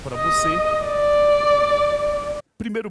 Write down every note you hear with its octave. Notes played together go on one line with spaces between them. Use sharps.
D#5
D5